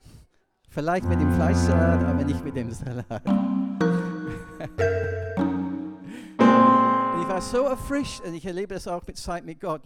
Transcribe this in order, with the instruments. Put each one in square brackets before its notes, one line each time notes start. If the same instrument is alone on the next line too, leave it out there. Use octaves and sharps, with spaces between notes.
[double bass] F2 B3
[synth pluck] G3 A#3 C4
F3 D#4 A#4 C#6 F#6
F#2 A4 A#4 E5 G6
F#3 C#4 D#4
[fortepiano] A#2 G#3 C4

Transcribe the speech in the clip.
Vielleicht mit dem Fleischsalat, aber nicht mit dem Salat. und ich war so erfrischt und ich erlebe das auch mit Zeit mit Gott.